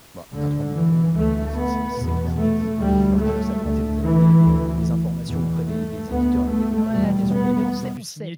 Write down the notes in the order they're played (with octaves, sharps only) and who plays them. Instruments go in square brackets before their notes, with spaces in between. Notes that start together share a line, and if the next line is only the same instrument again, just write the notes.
[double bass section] D2 D3
E3
D2 A3
B3
E2 B2
A3
D2 G3
A3
D2 A3
E3
D2
E2 B2 E3
A3
D2 B3
A3
E2 B2 G3
B3